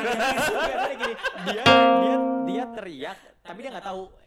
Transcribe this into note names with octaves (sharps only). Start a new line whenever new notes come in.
A#3 C4 C5